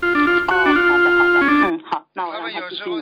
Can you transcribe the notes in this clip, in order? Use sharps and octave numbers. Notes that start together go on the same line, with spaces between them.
F4
D4
F4
F#4
D4
F4
C#4
D4